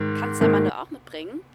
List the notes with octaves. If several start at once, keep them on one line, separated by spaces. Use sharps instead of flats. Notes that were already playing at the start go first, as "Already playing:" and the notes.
Already playing: G#2 D#3
G#2 D#3 A#3